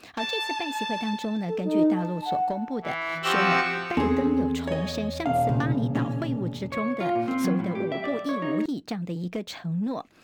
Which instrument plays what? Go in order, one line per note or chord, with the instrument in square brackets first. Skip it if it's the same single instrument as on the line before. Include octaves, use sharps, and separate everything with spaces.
[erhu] A5
A5
[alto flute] A4
D#4
A5
F#5
[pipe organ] E3
F3 C4 F#4 G4 C#6 E6
[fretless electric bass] E2 [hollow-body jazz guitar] C4 G#4 [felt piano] A4 G#5
[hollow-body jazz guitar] C#5 D#5
[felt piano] E1 [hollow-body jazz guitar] F5
[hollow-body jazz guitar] C2 [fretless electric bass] A#2 C#3
[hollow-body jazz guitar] C#4
C#5
F4
A#2
C4
F#3
A2
G4
E5
D5
C#5
D#4